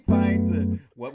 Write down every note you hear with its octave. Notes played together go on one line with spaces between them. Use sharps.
F#2 A3 B3